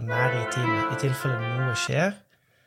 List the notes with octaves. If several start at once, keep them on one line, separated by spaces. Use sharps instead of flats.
A2 F3 A3 B4
A4
F4
A2 F3 A3 E4
D4
E4
A2 F3 A3 F4
G4
F4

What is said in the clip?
nære i teamet i tilfelle noe skjer